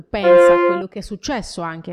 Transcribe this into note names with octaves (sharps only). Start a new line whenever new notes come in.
F4 C5